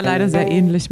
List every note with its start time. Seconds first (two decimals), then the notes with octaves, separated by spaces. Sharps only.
0.04 C3
0.34 G3